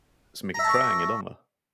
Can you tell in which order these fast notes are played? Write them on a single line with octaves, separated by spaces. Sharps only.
A#5 E5 A5 C#6 D6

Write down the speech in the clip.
så mycket Krang i dem va?